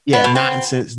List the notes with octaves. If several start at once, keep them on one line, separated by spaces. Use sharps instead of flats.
B3
B2
C4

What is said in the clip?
yeah nonsense